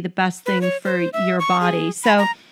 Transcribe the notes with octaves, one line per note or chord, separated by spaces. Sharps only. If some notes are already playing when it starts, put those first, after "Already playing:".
B4
C#5
C5
E5
C#6
G#4
B5
A#5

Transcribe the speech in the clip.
the best thing for your body. So,